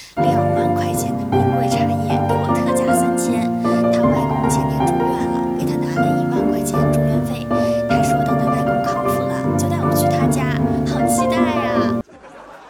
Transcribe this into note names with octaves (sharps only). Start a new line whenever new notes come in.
G2 D3 F3 A#3 F5
D5
G2 D3 F3 A#3 F5
C2 C3 G3 A#3
C2 C3 G3 A#3 G4 G5
F5
G2 D3 A#3 F5
G2 D3 A#3 G4 G5
A#4 A#5
F2 F3 A#3 D5 D6
C5 C6
F2 F3 A#3 F5 F6
A#2 F3 A#3
A#2 F3 A#3 D5 D6
D5 D6
D2 C3 A#3 C6
A#5
G5
D2 C3 A#3 A#4 A#5
F2 F3 A#3 G4 G5
A#4 A#5
F2 F3 A#3
F2 D3 F3 A#3
F2 D3 F3 A#3 F5 F6
D2 D3 G3 A#3
D2 D3 G3 A#3 D5 D6
A#2 A#3
A#2 A#3 D5 D6
D2 C3 G3 A#3 F5 F6
F5 F6
D2 C3 G3 A#3 D5 D6
D5 D6
F2 C3 G3 F5 F6
D5 D6
C6
F2 C3 G3 D5 D6
G2 D3 F3 A#3
G2 D3 F3 A#3 D5 D6
F5
D2 C3 A#3
D2 C3 A#3
D5
A#2 A#3 F5
C5 C6
A#2 A#3 D5 D6
D5 D6
A#2 G3 A#3 D5 D6